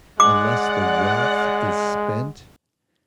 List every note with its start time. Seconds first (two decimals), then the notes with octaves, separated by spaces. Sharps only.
0.20 G#3 D5 F#5 D6